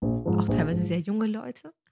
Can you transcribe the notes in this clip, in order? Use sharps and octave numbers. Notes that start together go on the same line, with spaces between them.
A#1
G#2 F3
A#1
G#2 F3